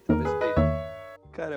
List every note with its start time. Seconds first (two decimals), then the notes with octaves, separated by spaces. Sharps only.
0.09 E2 D#3 A#3 A#4
0.25 G#4 B4
0.41 B4 D#5
0.57 E2 D#3 A#3 C#5 E5